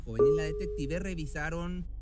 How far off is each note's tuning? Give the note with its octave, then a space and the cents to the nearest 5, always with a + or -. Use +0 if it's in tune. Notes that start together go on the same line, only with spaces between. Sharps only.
G#4 +10